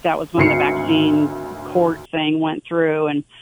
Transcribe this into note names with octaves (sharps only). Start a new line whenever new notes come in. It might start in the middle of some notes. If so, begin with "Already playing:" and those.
G#1 D2 C7 C#7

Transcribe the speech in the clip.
That was when the vaccine court thing went through and